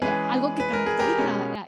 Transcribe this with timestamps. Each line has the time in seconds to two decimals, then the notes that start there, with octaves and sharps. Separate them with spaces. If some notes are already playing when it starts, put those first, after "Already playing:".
0.02 E3 G#3 C#4 G#4 B4
0.60 B4
0.73 A#4
0.86 G#4
0.99 G4 A#4
1.18 B2 G#3 C#4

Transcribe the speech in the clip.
algo que caracteriza